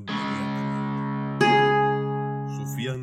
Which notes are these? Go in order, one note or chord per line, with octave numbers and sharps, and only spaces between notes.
C#3 G#3
G#4